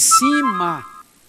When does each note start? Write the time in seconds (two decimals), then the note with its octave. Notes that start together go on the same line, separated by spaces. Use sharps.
0.11 E6
0.21 D6
0.32 G#6
0.42 C6
0.53 D#6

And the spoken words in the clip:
cima.